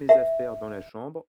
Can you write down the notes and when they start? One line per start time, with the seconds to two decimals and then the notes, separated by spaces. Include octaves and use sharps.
0.09 E5